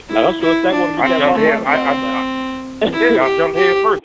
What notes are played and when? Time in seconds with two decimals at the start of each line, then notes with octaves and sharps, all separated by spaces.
0.09 E4
0.41 E4
0.72 D4
1.03 C4
1.35 A3
1.67 C4
2.92 E4
3.23 G4
3.55 G4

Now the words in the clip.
Like I'm sure Stack want to I get that jumped Mark head. Hunter I, I, back. I, yeah, I jumped head first.